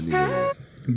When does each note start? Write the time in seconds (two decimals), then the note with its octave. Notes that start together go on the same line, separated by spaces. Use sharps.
0.11 F#4
0.30 C#5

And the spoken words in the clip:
Negro League.